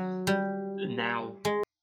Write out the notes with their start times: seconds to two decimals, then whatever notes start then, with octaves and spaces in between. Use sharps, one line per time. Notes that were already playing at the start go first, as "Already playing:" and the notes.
Already playing: F#3
0.27 G3
1.45 G#3